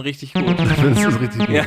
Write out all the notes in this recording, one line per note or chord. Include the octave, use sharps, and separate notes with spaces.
F#3
F3
E3
D#3
D3
G#3
G#3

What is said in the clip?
richtig gut. Ich finde, es ist richtig gut. ja,